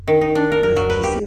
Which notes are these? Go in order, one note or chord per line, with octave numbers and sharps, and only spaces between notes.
D#3
D#4
D4
A#4
A#4
F#3
B4
G4